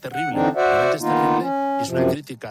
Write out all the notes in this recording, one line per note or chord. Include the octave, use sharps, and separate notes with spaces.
F#5
D3 E3 C4 D4 D#4
F#4 C5 D5 E5 F#5
D#3 A#3 B3 D#4 F4
C#4
F#2 C3 F3